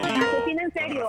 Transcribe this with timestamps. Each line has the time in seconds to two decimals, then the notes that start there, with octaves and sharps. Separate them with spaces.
0.03 F4
0.09 A3
0.15 C4
0.21 A#4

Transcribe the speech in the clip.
Asesino en serio.